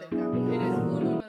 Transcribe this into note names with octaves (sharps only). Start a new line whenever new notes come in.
F#3 B3 D4 E4 G#4
B2 F#3 B3 G#4 B4
F4 A4 A#4
F3 G3 B3 F#4
A#2 E3 A#3
G#3 A#3 C#4 E4 F#4 G#4